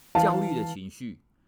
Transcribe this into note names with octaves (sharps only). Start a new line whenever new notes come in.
E3 F5 A5